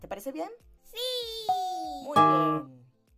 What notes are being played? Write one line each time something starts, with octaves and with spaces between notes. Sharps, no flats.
F#5
D#3 E5 G#5 D6